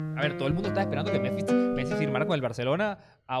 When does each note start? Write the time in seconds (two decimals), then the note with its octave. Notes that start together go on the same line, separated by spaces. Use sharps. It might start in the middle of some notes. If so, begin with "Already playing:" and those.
Already playing: D#3
0.22 F3
0.64 G#2
1.07 G3
1.48 B3
1.91 G#3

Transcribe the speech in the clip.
a ver, todo el mundo estaba esperando que Messi, Messi firmara con el Barcelona a